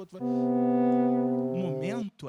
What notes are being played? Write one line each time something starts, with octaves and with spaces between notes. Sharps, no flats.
C3 B3